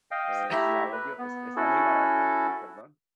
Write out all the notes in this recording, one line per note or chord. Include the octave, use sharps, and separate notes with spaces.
D#5 F5 G5
A3 E4 G4 E5 A#5
B4
B3
C#4 E4 F#4 A4